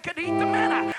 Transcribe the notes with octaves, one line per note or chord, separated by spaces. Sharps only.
G#2 E4 G4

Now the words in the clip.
could eat the manna.